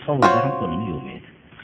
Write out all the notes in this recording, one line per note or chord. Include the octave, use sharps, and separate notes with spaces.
F4 F#4 C5 C#5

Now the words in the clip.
sovunda ham qo'lini yuvmaydi.